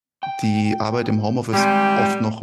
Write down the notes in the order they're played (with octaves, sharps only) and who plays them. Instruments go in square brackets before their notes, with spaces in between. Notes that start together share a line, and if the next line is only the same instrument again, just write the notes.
[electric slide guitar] G5
[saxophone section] G3 [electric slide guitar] G#3 C4 [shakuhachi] G5